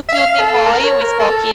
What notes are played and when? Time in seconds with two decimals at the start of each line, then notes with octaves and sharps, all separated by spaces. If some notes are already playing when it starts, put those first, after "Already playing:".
0.09 E5
0.13 F5
0.40 A4
0.66 A#4
0.80 A#4
0.84 C#5
1.02 A#4
1.20 A4